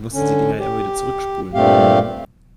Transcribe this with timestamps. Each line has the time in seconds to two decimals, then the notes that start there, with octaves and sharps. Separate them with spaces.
0.13 D3 C#4
0.59 G4
1.54 G2 A#2 A3 C4 G4 F5